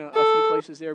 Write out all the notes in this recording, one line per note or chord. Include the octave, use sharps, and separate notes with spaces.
A4